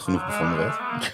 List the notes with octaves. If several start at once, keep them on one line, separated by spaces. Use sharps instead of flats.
F3
F#3
G#3
G3
A3
G#3
A3
B3
A#3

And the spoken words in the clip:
genoeg bevonden werd.